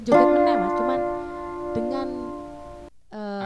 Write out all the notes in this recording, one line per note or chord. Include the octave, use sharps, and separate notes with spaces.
D4 F4